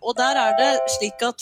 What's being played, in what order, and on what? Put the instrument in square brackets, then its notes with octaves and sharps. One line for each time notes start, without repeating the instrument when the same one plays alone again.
[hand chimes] E5
G5
E5
C5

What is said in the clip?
og der er det slik at